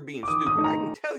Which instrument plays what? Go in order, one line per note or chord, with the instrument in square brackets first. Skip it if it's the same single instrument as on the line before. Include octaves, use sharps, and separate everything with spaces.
[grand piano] D6
[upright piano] D#3 [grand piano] D#6
[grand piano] D#6
[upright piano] A3 D#4
[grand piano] A#5